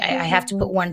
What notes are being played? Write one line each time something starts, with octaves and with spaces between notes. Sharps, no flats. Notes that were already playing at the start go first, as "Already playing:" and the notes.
C4
B3
G3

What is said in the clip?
I, I have to put one